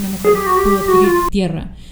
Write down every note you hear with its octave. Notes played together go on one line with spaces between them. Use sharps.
G#4
G4
F#4
G4
F#4
F4